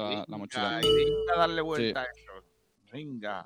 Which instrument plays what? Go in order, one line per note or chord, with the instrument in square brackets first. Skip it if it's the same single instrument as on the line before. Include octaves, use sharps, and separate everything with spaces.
[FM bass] A1 [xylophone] A4 F#7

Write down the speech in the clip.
la- la mochila. Darle vuelta a eso. Venga.